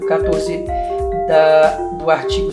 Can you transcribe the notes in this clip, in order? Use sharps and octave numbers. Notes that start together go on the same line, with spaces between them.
G4
D#5
F4
F5
G4
F5
A4
G5
F4
D#5
G4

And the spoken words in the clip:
14 da, do artigo